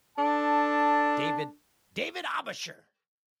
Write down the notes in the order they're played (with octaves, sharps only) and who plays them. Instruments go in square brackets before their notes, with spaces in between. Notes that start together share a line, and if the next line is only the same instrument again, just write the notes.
[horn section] D4 A4 A5